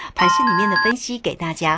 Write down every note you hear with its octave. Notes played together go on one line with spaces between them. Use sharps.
A5 C6 F6 A#6
G#6
G#6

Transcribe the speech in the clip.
盘市里面的分析给大家。